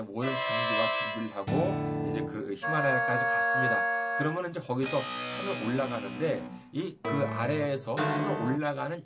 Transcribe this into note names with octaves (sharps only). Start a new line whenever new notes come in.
E4 C5 D5 E5
F2 A2 D3 A3 B3
A#3 C#5
B1 D#5
A2 F#3 G3 A3 E4 A#4 E6
G2 D3 D#3 F#3 G#3 A3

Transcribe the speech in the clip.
모든 장비와 준비를 하고 이제 그 히마라야까지 갔습니다. 그러면 이제 거기서 산을 올라가는데 이그 아래에서 산을 올라가는